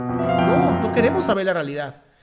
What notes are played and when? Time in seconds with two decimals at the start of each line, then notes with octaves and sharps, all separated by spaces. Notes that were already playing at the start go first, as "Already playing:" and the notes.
Already playing: B2
0.09 F2
0.19 E5
0.24 F3
0.29 F5
0.38 F2 G5
0.54 C#3
0.68 F#2
0.83 F#2
0.98 F#2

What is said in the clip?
No, no queremos saber la realidad.